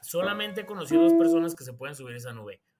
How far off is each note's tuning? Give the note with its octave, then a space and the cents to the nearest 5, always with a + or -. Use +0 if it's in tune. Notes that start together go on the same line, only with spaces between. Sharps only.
C#5 -5
E4 +20